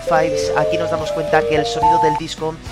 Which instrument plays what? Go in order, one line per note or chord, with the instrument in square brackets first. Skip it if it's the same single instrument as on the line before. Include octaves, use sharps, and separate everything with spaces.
[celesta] C5
A4
D#5
G#5
D5
A#4
F5
A5